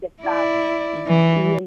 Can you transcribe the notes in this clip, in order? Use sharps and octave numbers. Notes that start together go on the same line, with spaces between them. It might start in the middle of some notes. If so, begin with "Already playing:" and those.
E4 D5
E3